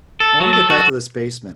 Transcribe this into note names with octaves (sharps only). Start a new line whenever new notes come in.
A4
F#3
A4
F#4